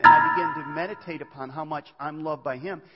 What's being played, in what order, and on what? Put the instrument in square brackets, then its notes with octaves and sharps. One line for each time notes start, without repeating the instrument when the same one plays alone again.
[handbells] A#5 B5 E6 F6 G#6 A6